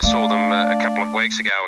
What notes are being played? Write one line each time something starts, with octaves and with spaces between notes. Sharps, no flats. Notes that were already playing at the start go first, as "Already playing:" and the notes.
A3 D4 D5 F5